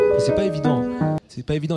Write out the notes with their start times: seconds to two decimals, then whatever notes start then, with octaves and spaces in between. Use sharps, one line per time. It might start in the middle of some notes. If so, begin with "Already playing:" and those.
Already playing: G4 G#4 B4
0.10 D5
0.29 D#4
0.64 B3
1.01 D#3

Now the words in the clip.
Mais c'est pas évident. C'est pas évident.